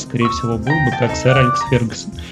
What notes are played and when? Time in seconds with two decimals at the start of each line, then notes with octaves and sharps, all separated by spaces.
0.21 C#6 E6
0.67 G5 A#5
0.92 G5 A5
1.06 D#4 A4
1.28 D5 F#5
1.61 A#5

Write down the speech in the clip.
скорее всего, был бы как сэр Алекс Фергюсон.